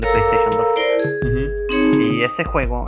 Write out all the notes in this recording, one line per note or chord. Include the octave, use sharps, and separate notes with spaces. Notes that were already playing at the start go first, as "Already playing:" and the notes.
A4 A#4 C#5 F5 A#5 E6
E4 A#4 C5 D5
G#4
C4 D#4 G#4 C#5
D#6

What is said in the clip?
de PlayStation 2. Y ese juego